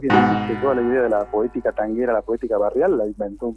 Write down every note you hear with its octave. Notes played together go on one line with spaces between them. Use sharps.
G#2 B2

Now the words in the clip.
bien dijiste, toda la idea de la poética tanguera, la poética barrial, la inventó un